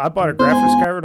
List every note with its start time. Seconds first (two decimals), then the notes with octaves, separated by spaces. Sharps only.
0.20 D#3
0.39 B3 C4 E4 C5
0.52 G#3 G#5
0.66 F4